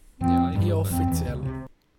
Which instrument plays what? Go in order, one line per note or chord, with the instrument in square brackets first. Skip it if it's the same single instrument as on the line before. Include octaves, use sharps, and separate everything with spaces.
[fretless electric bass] F2 F3 [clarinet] C4
[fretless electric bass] G2 G3
[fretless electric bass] F2 F3 [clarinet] C4
[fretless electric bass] E2 E3
C#2 C#3
C3